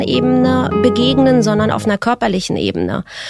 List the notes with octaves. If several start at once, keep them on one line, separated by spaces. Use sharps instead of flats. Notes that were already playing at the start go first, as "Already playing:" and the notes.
Already playing: F#2
D#3 G#4
F#2
F#2 G#4
D#3
D#3
G#2